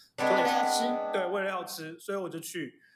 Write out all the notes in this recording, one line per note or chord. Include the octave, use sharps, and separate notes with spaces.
G#3 B3 C4 D4